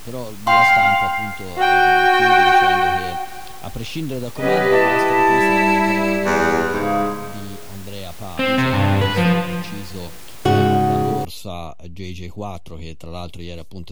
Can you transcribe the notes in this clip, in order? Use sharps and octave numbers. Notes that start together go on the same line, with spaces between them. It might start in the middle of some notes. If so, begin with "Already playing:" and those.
F5 G5 C6
F#4 G5
F#3 B3 C#4 G4 B4 D#5
E4 A5
G3
E2
G#2 C#3
C4
C3
G2
B4
F3
G#2 C#3 F#4